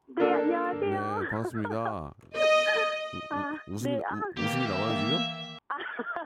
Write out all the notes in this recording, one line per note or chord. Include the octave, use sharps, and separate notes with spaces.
A#3 D4 A4
D#5
D#3 E3 A#3 G4
E5